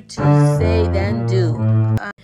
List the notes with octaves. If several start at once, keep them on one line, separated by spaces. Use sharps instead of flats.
D3
F2
A#2
A2